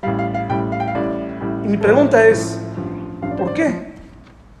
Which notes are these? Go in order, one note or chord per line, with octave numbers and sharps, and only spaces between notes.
A1 A2 G3 F5
F5
F5
A1 A2 G3 G5
F5
G5
F5
A1 A2 G3 D5
A1 A2 G3
A4
A1 A2 F3 C5
A1 A2 F3
A1 G2 F3
A1 G2 F3 F5
D5
C5
D5
F3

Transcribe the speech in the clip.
Y mi pregunta es, ¿por qué?